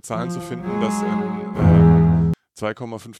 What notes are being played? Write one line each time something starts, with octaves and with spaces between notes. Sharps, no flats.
F3
F#3 G#3
E2 G#2